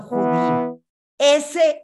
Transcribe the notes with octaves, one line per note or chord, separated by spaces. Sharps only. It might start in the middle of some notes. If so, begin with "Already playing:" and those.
E3 B3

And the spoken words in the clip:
judío. Ese